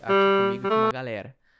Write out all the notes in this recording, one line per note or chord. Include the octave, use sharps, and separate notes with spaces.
G3
G3
A3